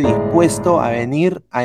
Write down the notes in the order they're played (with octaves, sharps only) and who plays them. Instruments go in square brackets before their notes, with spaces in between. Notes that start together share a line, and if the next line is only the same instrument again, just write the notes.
[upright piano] G1 A2 G#3 G#4 D5 A#5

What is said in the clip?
dispuesto a venir a